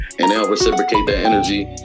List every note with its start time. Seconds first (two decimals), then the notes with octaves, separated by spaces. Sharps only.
0.23 A#5
0.35 G#4
0.60 F#4
0.72 F#5
0.94 B5
1.07 C5
1.25 G5